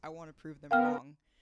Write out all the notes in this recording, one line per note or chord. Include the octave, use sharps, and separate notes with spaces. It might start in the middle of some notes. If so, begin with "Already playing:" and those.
B3 A#4 F5 G5 F6